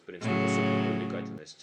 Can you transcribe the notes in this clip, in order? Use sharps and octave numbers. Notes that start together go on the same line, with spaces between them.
A2 C#3 F#3